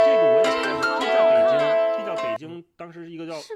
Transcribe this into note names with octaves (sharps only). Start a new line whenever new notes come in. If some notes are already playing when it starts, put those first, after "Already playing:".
Already playing: A3 E4 A4
C4 E4 A4 F6
G6
F6
B3 E4 A4
C4 E4 A4
A3 C4